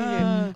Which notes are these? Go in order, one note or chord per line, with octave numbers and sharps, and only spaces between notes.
F#3